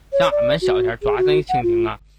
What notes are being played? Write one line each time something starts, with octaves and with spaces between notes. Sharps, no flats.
C#5
D5
F#4
G#4
F#4
F#5
F4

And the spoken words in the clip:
像俺们小前抓那个蜻蜓啊，